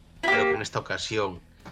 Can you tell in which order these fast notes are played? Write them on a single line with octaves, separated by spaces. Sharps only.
E4 G4 A#3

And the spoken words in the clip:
Creo que en esta ocasión